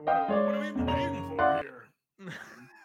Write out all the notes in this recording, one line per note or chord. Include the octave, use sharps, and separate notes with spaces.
D#5 F5 G5 D#6
G#3 C#5 D5
B1 E2
F#1 C#5 A#5 F7
E4 D5 F5 F#5 C6 F#6